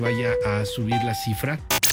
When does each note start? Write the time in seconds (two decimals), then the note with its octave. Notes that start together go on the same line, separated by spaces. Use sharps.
0.06 B4
0.91 G5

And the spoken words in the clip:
vaya a subir la cifra